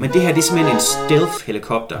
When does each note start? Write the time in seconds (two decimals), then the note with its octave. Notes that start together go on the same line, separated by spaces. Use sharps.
0.09 E3 B4
0.35 A#4
0.49 B3 D#4
0.61 G#4
0.87 C#3 G#4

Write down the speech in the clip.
men det her det er simpelthen en stealth-helikopter.